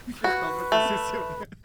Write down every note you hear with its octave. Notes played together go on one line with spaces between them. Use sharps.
F#4 B4
A3